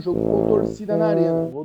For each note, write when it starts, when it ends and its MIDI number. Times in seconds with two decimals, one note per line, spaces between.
0.12 0.69 33
0.91 1.46 52